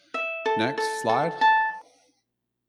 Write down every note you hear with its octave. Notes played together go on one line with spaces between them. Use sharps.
E5
A4
A4
A4
A5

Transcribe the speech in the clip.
Next slide.